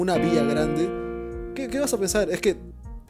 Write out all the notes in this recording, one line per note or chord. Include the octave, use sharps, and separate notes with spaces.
F3 A#3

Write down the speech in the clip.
una vía grande, ¿qué, qué vas a pensar? Es que